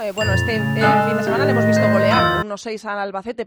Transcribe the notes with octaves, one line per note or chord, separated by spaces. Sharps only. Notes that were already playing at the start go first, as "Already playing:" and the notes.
F2 A#2 A6 F7
A2 C#3
G#3 A4 D#5 F#6
A2 D#3 G4 D#5
C5 G6
E2 D#3 F3 C6 E6 A6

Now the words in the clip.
Eh, bueno, este eh, fin de semana le hemos visto golear unos seis al Albacete,